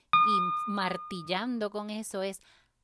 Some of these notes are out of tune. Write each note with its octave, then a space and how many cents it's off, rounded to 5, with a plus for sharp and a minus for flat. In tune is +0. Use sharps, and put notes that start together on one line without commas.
D#6 -35